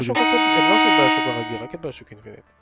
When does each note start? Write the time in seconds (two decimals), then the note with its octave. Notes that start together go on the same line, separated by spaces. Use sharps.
0.15 D#4 F#5